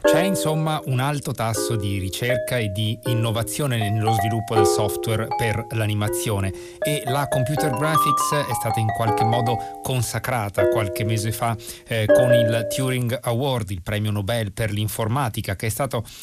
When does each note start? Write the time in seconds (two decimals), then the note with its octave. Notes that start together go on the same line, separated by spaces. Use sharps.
0.04 D#4 G4 B4 D5
1.55 D4 F4 G#4 C5
2.30 D#5
3.06 D#4 G4 C5
3.81 F5
4.07 G5
4.19 F5
4.56 F4 G#4 B4 G5
5.31 G#5
6.06 F4 C5
6.82 D#5
7.07 F5
7.32 D#5
7.57 D4 G4 C5 G5
7.73 B5
7.84 C6
7.95 D6
8.08 D6
8.20 C6
8.32 B5
8.51 G#5
8.70 G5
8.89 F5
9.07 D4 G#4 B4 G#5
9.20 G5
9.33 F5
9.46 G5
10.58 F4 B4 D#5
12.09 D4 G4 C5 D5
12.19 D#5
12.30 D5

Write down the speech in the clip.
C'è insomma un alto tasso di ricerca e di innovazione nello sviluppo del software per l'animazione e la computer graphics è stata in qualche modo consacrata qualche mese fa eh, con il Turing Award, il premio Nobel per l'informatica che è stato